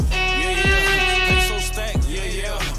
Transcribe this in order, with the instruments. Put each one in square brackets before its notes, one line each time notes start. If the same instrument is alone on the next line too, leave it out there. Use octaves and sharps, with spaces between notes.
[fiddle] F#4
G4
F#4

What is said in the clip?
Yeah, yeah. Peso stack, yeah, yeah.